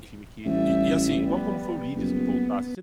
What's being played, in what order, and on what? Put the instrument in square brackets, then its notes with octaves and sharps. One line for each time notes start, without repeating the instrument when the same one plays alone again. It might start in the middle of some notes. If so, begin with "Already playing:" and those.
[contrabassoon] A1 [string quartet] G3 E5
[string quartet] F3 G3 B3
[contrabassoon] F#1 [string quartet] B3